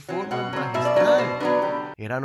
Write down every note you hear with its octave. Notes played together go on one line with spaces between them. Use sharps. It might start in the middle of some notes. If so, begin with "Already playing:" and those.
F#3 C4
B2 F#5
F#3 C4
B2 E5
D5
F#3 B3 D4 D5
D5
B2 C5
F#3 B3 D4 B4
D3 G4